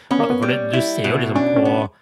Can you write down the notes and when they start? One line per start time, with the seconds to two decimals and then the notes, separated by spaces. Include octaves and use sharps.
0.11 B3 C#4
0.20 A#3
0.30 B3
0.42 G3
0.73 E4
1.04 B2
1.36 C#4 D4
1.56 C#4
1.65 B3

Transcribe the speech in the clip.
For det, du ser jo liksom på